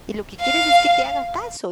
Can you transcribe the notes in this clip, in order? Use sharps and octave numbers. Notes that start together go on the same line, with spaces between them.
F5